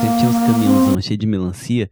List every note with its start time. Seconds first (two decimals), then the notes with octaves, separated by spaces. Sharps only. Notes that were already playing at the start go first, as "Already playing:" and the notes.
Already playing: A#3
0.64 C4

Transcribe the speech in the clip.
sempre tinha uns caminhãozão cheios de melancia.